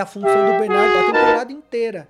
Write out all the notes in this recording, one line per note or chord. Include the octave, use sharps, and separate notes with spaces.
G4 E5
F#4 G#4
D#4 F4 F#4 A#4 B4 A5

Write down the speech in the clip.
a função do Bernardo a temporada inteira.